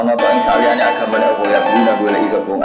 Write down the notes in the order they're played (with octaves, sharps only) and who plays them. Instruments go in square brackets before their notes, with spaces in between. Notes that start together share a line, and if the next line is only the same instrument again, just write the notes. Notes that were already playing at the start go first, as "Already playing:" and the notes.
[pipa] E3 A3 D4 A5
E3 A3 D4
B5
B2 A3 A5
B2 A3 D4
F#3 C4
G5
A5
F#3 C4 B5
F#3 A3 D4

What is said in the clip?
ana to ing saliyane agamane apa ya guna golek iso wong